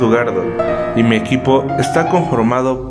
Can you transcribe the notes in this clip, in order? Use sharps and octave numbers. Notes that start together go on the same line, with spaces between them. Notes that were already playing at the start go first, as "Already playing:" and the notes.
Already playing: A1
A#3
F3
E5
A1 D#5
F3
F1
C#3
E3 F5
F#5
A#1 G5
G#5
E3